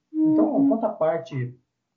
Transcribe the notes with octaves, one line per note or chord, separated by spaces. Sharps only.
D#4
C#4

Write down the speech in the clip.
Então, quanto à parte,